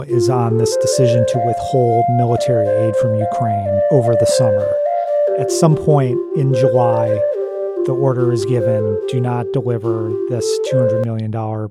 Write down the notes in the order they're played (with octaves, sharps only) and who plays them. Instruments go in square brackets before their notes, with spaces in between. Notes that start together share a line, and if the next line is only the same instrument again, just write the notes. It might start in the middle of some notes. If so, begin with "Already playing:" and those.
[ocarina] F4
G4
A4
C5
D5
C5
F5
F5
D5
C5
C5
F5
F5
D5
F5
D5
C5
D5
F5
D5
G4
F4
G4
G4
F4
G4
C5
C5
D5
C5
D5
G4
F4
F4
G4
C5
A4
G4
F4
G4
A4
D5
C5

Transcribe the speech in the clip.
is on this decision to withhold military aid from Ukraine over the summer. At some point in July, the order is given do not deliver this $200 million